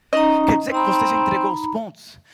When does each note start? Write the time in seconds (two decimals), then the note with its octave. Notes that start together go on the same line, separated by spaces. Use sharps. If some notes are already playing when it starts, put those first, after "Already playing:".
0.13 C#4 D#4 D#5 A#5
0.72 C4 D#4 A#5 B5